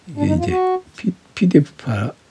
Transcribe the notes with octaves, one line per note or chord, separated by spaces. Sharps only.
D4
D#4
F4
F#4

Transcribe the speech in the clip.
이게 이제 PDF 파